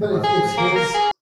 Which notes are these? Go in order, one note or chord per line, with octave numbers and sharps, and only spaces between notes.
G#4
A#3
A#4
G#4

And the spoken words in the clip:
But you it's, it's to break it. his,